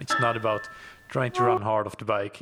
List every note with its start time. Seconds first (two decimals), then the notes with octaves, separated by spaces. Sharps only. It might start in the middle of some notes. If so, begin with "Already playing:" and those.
0.10 E6 G#6 A6
1.32 F#4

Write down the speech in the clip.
It's not about trying to run hard off the bike.